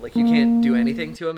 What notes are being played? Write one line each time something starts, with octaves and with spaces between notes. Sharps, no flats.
A#3